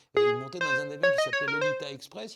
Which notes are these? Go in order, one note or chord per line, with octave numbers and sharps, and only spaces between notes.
G#4
C5
C#5
D#5
C#5
A#4
C5